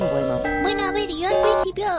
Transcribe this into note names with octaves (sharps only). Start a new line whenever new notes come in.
B4 C#5 D#5 B5
D4 A#4 G5 G6 B6
F#4 C#5 D#5 G5 G#5
G#5 A#5 C6 D6 F6 F#6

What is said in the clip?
un poema. Bueno, a ver, yo al principio